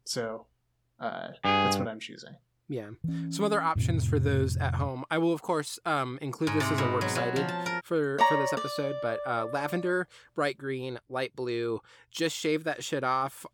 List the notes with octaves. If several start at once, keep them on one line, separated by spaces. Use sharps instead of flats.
G2 G#4
E3 C#4
F2 A2 C3
G#2
C3
B2
F#3
F#3
F3
A5
A#4
C#5 D5 A#5
D5